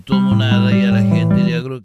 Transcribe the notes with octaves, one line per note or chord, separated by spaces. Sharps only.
G3
A2
G3
G3
A2
E3
G3